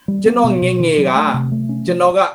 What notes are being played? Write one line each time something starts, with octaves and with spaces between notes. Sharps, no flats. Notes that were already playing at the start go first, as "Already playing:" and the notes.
G3
B3
B2
B2
D#3
F#3
A3
C3
A3
C#4
F3